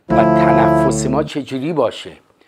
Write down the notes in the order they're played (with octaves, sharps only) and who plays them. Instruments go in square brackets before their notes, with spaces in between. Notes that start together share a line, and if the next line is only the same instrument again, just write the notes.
[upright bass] D2 [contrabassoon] A2 [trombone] F3 [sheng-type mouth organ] E4